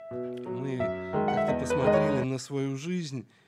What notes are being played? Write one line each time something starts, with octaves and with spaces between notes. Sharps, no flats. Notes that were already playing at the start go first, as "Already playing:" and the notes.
Already playing: E5
B2
F#3
F#2 E5
D#3 G#3
F#5
E5
E2 D#5
B4
D#3 G#3 D#5
C#5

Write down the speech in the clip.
мы как-то посмотрели на свою жизнь